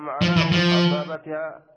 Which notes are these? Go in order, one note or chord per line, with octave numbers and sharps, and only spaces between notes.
F3
E3
F3